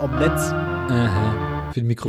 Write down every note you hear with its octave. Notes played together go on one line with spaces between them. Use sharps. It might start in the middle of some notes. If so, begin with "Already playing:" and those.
Already playing: D2
D#4
D#3 F4
F2
C3
F2
D3 A4
D2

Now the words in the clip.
Omelettes. Aha. Für den Mikro.